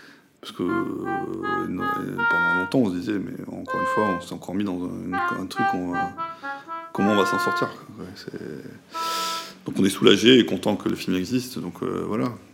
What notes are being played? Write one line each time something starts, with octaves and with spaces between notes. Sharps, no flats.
F4
G4
G#4
G#4
A#4
C5
G4
F4
G4
G4
E4
C#4
E4
G4
F4
E4